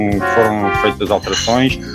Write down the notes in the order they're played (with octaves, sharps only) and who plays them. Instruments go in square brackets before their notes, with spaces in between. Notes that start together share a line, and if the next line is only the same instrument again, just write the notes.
[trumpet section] C4 F4 F#4 C#5
F4 G4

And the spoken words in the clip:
foram feitas alterações.